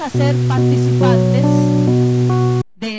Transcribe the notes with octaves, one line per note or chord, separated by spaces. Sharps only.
B2
B2
F#3
D4
B2
F#4